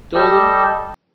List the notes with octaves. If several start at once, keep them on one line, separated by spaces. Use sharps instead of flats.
G3 G4 A4 D#5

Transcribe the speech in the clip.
todo,